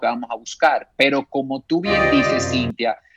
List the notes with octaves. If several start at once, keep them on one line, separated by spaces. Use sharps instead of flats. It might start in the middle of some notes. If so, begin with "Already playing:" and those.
D2 C#3 F4 G4 D5 D#5
F#2 C3